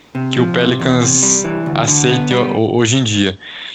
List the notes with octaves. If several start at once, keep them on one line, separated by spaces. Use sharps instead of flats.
C3
F3
C3
E2
C3
G3
E3
D2
D3
B3
G3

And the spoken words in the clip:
que o Pelicans aceite hoje em dia.